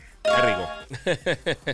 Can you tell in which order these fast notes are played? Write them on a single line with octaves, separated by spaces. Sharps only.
D#5 F5 C#6 G#5